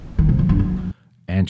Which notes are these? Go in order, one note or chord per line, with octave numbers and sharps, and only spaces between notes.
D#3
C3
F3
G2
F#2